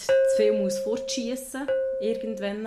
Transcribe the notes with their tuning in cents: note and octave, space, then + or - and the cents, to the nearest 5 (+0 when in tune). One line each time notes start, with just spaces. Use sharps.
C5 +35
C5 +20